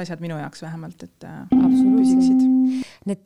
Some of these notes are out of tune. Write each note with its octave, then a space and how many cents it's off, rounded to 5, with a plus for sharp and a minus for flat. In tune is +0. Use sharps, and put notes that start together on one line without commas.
C4 -20